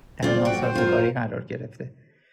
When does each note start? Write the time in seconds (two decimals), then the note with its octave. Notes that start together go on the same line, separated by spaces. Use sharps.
0.23 C4 F4 D5
0.45 F#4 G5
0.62 C5
0.75 F4 A#4